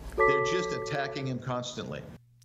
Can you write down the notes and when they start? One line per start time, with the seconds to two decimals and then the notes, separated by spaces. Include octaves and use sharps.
0.18 F#4 A4 C#5 A5 D6 B6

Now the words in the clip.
They're just attacking him constantly.